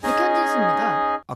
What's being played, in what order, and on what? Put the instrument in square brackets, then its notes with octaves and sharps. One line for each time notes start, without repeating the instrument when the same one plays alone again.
[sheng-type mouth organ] C#4 D#4 G#4 D#5 G#5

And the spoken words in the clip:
백현진 씨입니다. 아